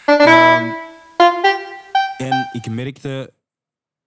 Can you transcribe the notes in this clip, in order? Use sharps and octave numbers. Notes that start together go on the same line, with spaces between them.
D4
D4
E4
F4
G4
G5
G5